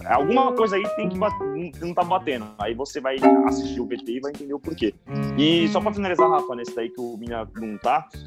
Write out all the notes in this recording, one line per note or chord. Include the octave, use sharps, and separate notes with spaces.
G4
B3
C#6
D#5
F#3
B5
G4
C4 C#4 G4 D#5 F5 G#5
C#3 G#3
G#3
F#4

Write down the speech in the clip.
Alguma coisa aí tem que não tá batendo. Aí você vai assistir o VT e vai entender o porquê. E só pra finalizar, Rafa, nesse daí que o Mina não tá,